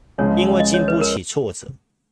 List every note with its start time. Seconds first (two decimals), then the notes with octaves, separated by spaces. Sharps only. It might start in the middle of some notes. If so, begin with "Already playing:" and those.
0.18 C#2 C#3 F3 G#3 C#5
0.60 D#5
0.74 C#5
0.88 B4
1.01 A#4